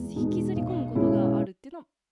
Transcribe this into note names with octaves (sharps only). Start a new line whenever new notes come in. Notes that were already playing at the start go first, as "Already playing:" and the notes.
Already playing: E2 G#3
B2 G#3 D#4
B1
B2 G#3 C#4 E4